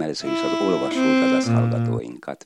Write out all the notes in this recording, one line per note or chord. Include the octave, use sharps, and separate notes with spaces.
E4
C4
A#2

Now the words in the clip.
először is az olvasót, azaz hallgatóinkat,